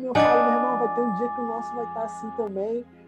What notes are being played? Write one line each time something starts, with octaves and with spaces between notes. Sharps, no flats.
D4 D#4 F#5 G#5 D6 A6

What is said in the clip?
e Eu falo, meu irmão, vai ter um dia que o nosso vai estar assim também.